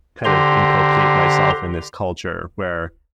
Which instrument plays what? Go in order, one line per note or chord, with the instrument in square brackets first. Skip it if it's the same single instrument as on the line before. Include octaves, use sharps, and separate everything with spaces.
[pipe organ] D3 G4 C5 A#5 C6